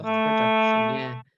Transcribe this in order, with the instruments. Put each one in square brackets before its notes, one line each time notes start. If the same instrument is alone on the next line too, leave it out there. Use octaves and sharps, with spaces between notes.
[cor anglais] A3